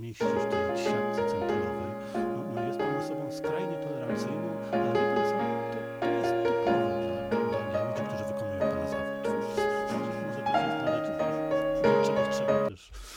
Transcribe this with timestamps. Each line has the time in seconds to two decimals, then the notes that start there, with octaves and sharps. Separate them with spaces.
0.20 A#2 G#3 C#4 A#4
0.36 G#4
0.52 G#4
0.69 F4
0.85 A#2 G#3 C#4 G#4
1.18 A#4
1.41 F4
1.49 A#2 G#3 C#4 G#4
2.14 A#2 G#3 C#4 F4
2.57 F4
2.79 D#3 C#4 G#4
3.44 D#3 C#4 A#4
4.08 A#2 G#3 C#4
4.73 A#2 G#3 C#4 F4
4.95 G#4
5.16 G#4
5.38 A#2 A#3 C#4
6.02 A#2 A#3 C#4 F4
6.24 F4
6.45 A#4
6.67 A#2 G#3 C#4 F4
7.31 A#2 G#3 C#4 A#4
7.52 C#5
7.74 D#5
7.96 C#3 G#3 C#4 C#5
8.60 C#3 G#3 C#4 D#5
8.92 C#5
9.25 A#2 G#3 C#4 A#4
9.57 G#4
9.90 A#2 G#3 C#4
10.46 G#5
10.54 D#3 A#3 C#4 F5
10.87 D#5
11.19 D#3 A#3 C#4 D#5
11.51 C#5
11.84 C#3 G#3 C#4 A#4
12.16 C#5
12.48 C#3 G#3 C#4 D#5